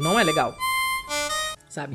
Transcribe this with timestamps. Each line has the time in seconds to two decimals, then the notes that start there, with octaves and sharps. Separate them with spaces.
0.02 D6
0.61 C6
1.10 D4
1.29 D#5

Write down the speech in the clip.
Não é legal. Sabe?